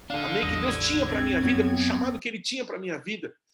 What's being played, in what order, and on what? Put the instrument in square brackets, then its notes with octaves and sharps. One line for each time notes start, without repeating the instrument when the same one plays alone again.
[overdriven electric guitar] D4 A4 [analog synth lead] F5
[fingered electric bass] A1 E2 G3 [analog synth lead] D#5
[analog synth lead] G#6
[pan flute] C4
[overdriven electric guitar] F#2 [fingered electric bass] B3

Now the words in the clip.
amém, que Deus tinha para minha vida, por chamado que ele tinha para minha vida.